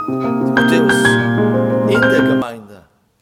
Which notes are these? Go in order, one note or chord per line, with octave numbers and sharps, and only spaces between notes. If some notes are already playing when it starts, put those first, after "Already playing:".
Already playing: D#6
C3
A#3
C3
A#3 G6
G3
A#3 G6
A#2 G#6
A#2
G#3
C4
C4
G#3
F6
C4 G6
C3 G6